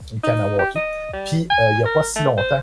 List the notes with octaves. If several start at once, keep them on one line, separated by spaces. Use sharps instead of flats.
D#4
G4
D#5
G3
G#5
A#4
A3
C5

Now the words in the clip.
Kanawaki. Puis, il n'y a pas si longtemps,